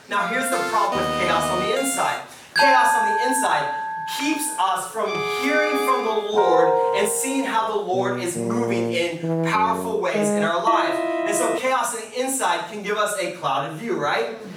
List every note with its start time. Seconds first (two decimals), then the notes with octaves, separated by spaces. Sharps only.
0.19 F5
0.52 F4 A4
0.92 D#2 B3 D#5
1.76 F5
2.56 A5 G6 G#6
5.05 G#4 F#5 D6
6.34 A#4 C5 F#5 G#5
7.93 B2
8.35 A#2
9.23 E3
9.54 F#2
10.14 G#3
10.67 E4 F4 D#5 E5